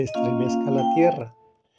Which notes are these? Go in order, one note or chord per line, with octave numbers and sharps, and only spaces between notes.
D#5
A#3 C#4 F4 F5
F5
G5